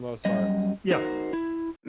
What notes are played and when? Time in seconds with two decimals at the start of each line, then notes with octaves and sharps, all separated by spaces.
0.25 F#2 G3 D#5
0.91 D#4 F#4 A#4 C5
1.33 E4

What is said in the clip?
most part. Yeah. I